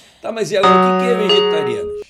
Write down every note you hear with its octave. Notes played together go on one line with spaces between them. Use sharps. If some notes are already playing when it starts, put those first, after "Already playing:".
F#3 D#6
G#4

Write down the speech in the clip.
Tá, mas e agora, o que que é vegetariana?